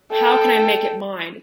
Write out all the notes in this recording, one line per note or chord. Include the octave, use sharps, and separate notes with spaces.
A4 G5